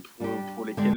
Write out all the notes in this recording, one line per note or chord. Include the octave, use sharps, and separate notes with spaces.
G3 D4 G4
D3 G#3 D4 G4 D5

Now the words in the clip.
pour, pour lesquelles